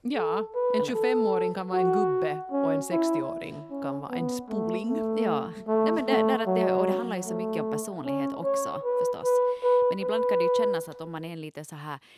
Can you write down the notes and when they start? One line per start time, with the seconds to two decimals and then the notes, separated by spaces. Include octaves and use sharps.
0.15 A4
0.55 B4
0.95 A4
1.73 F#4
2.52 C#4
2.92 E4
3.71 C#4
4.10 B3
4.50 A3
4.89 A3
5.68 A3
6.08 A3
6.47 F#3
7.26 A3
8.05 C#4
8.45 C#5
8.84 B4
9.24 B4
9.63 B4
10.03 B4